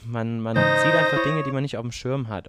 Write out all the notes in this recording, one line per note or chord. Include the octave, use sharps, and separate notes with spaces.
G#2 C#3 E3 D#4 C5 D#6 A#6
E4 C#5